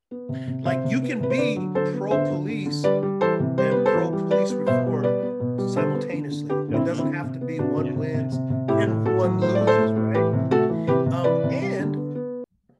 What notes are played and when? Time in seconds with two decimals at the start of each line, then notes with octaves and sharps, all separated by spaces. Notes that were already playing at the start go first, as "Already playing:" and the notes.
0.11 B3
0.29 C3
0.47 C3
0.65 C3 C5 E5
0.84 C3
1.02 B3
1.20 C3 B4
1.30 C5
1.38 D3 B4 D5
1.56 F#3
1.75 D3 A4 C5
1.94 B3
2.11 D3 C5 E5
2.30 D3
2.48 D3
2.66 D3
2.84 G3 B4 D5
3.02 G3
3.21 E3 A4 C5
3.40 C3
3.58 G3 C5
3.71 B4
3.76 B3
3.86 A4 C5
3.94 E3
4.13 G3
4.30 G3 B4 D5
4.49 B3
4.66 B2 C5 E5
4.86 G3
5.03 B3 B4 D5
5.22 B3
5.40 B2
5.58 G3
5.76 D3 A4 C5
5.94 B3
6.13 D3
6.31 D3
6.49 D3 G4 B4
6.68 D3
6.74 C4 E4
6.87 D3
6.98 C4 E4
7.04 D3
7.23 C3
7.41 B3
7.59 C3 D4 F#4
7.78 C3
7.96 C3
8.14 C3
8.32 C3
8.50 C3
8.68 A2 E4 G4
8.87 A2
9.05 A2 F#4 A4
9.23 F#3
9.42 A2 C5
9.55 D5
9.61 A3
9.67 A4 C5
9.79 A2
9.96 A2
10.14 E3 G4 B4
10.33 C3
10.51 A3 F#4 A4
10.69 E3
10.87 C3 G4 B4
11.06 C3
11.24 E3 B4 D5
11.43 C3
11.62 G3
11.79 D3
11.97 B3
12.15 B3